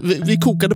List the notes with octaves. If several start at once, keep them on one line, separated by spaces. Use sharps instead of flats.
E3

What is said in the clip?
vi, vi kokade